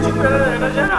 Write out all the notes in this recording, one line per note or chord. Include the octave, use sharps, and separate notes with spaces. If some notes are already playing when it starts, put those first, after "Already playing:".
Already playing: G#2 E3 A3 E4 G#4
D#3 G#3 D#4